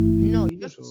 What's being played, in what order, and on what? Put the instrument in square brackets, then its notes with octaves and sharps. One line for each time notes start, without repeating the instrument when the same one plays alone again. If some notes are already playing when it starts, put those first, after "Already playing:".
Already playing: [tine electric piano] G1 G2 E3 A3 E4